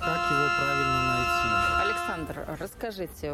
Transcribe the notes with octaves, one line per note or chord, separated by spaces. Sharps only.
F4 E6 F6